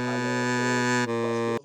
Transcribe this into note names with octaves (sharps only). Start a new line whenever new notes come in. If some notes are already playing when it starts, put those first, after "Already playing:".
Already playing: B2
A#2